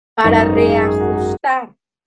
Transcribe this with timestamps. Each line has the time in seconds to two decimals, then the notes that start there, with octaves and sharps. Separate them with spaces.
0.24 G#1 F#2 D#3 D#4
0.40 D#4
0.55 G#4
0.69 G#4
0.85 G#4
1.01 F#4
1.15 F#4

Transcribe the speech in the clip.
para reajustar,